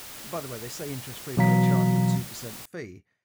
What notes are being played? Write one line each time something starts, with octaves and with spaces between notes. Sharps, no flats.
B2 E3 F#3 F5 A#5 B6